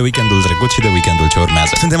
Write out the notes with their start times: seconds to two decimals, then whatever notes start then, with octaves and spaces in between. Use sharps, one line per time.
0.15 B4
0.82 A4
1.50 G#4
1.66 A4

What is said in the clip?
weekendul trecut și de weekendul ce urmează. Suntem